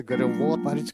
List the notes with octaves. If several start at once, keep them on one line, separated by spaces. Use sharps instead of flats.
F#3 G3 A3 A#3 D4 F4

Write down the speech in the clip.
и говорил, вот, смотрите,